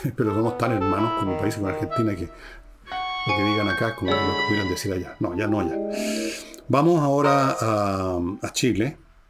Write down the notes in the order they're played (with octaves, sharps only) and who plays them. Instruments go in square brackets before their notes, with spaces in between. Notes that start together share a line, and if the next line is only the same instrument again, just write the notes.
[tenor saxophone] A4
B3
C4
A4
E4
D#3
D#3
E5
[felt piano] F#5 [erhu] C#6
[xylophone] C5 G#5 C#7
G6
[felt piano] D3 G#3 C#5 [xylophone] D5 E6 [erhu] B5
[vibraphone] E4 F4 A5
G4 G5
E4 G4
G#3 G#4 D5 D#5
A3 C4 D4 G4 D#5 E5
E4 A#4 C#5
[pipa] A#4 C5 D#5